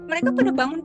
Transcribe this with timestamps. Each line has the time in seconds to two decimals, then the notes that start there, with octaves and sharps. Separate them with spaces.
0.23 B3
0.41 C4